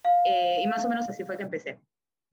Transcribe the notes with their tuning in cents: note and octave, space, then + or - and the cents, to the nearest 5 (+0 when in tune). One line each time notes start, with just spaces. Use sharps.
F5 +15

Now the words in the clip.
Eh, y más o menos así fue que empecé.